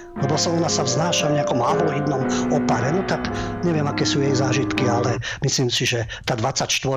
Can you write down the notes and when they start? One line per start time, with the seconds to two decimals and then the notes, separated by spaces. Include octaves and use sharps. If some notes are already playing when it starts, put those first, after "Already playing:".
Already playing: F4
0.16 G#2 F3 C4
0.67 G#2 F3 C4 G#4
0.86 D5
0.93 C5
1.10 D#5
1.18 G2 D3 G#3 C4 F4 D5
1.31 D5
1.35 D#5
1.53 D#5
1.69 G2 D3 G#3 C4 F4 G#4
2.21 B1 B2 B3
2.72 B1 B2 B3
3.24 G#2 F3 G#3
3.74 G#2 F3 G#3 F4
3.92 D#4
4.08 D#4
4.26 G#1 G#2 G3 D4
4.76 G#1 G#2 G3 D4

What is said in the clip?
lebo sa ona sa vznáša v nejakom havloidnom opare. No tak neviem, aké sú jej zážitky, ale myslím si, že tá 24